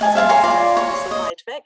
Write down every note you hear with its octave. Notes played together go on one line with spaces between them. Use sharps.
D#5 G#5 A5
E5 F5 A5 C6
C#5 G#5 A#5 C6
F4 D5 A#5 C6
C#5
D#5